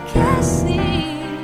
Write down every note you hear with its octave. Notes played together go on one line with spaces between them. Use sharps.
F1 D#2 B2 E3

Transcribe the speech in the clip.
que sí